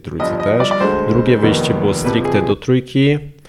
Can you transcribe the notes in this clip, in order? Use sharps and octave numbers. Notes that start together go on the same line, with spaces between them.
G1 G2 F3 D#5
D#5
D5
D5
D2 D3 G#3 C5
F1 D#2 D#3 B3
F2 C3 F3 B4
G#4